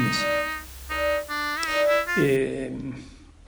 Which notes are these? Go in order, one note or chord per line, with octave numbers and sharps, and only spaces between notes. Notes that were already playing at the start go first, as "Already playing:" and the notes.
Already playing: D#4
E3 A3 D4
E3 A3 D4 D#4
D4
E4
E3 A3 D4 D#4
E4
F4